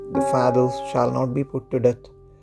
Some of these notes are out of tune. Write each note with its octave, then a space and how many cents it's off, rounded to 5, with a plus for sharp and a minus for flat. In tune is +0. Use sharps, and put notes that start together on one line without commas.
C#4 -10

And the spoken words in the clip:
The fathers shall not be put to death